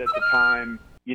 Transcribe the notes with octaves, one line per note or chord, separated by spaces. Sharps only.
E6
D#5
F6